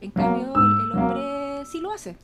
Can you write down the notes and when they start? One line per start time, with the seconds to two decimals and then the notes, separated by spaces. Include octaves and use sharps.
0.16 F#3 A#3
0.55 G#2 E6
0.94 F#3 A#3